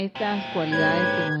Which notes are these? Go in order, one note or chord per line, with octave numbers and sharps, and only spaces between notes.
A#2 C4
G#2 D3 G4 B4 C#5 G#6